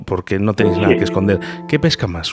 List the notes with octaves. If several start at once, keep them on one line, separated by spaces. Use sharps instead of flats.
F3 E4 A4